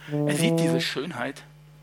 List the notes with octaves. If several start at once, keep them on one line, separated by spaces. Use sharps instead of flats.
D3
E3